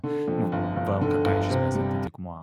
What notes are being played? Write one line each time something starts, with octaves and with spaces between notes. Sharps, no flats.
D3
F2
G1
G1
D3
G1
C3
G3